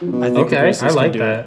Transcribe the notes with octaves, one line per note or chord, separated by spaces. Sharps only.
F3
F#2
B2